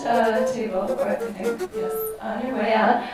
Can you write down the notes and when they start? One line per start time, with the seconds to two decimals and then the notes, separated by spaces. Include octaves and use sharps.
0.14 C5
0.23 A#4
0.35 C5
0.88 C5
0.98 C#5
1.09 C5
1.20 A#4
1.44 A#4
1.59 F#4
1.73 A4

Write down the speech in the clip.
uh, table, or I think, yes, on your way out.